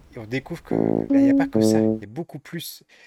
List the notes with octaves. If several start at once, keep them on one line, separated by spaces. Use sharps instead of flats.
A1
C#4
A2